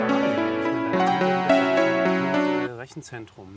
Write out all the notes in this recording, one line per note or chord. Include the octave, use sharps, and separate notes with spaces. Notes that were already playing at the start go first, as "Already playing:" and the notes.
Already playing: B2 A3 A4 B4 C#5 D5
C#4
D5
E4
E4 B5
F#3
F#5
G5
F#3
C#4 E5
E4 C#5
F#3
D4